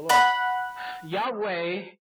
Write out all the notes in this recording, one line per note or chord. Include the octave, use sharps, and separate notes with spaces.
F#5 B5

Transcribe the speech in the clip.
Lord. Yahweh